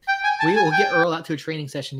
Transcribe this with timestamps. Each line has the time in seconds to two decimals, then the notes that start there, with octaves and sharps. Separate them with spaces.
0.08 G5
0.24 G#5
0.40 A5
0.56 G#5
0.72 G5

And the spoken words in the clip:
we will get Earl out to a training session.